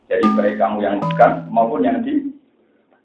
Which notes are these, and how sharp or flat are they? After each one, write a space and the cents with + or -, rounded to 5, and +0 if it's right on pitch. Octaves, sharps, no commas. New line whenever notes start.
G#3 +45 C4 +40 D6 +45
E3 -5 B5 +15